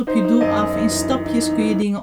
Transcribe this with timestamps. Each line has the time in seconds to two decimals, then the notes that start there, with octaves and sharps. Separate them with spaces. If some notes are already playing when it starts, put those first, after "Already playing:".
0.07 D#4 C5
0.24 D#4
0.41 F#2 D#5
0.58 F#2
0.75 D#4
0.92 E3
1.09 E3
1.26 D#4
1.43 D#4
1.59 E3